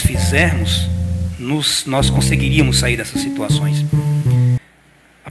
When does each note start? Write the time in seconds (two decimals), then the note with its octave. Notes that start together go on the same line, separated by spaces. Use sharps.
0.14 D#1 F2 F3
2.01 C2
3.15 C#4
3.50 D3
3.93 D3
4.25 B2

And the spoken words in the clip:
fizermos, nos, nós conseguiríamos sair dessas situações. A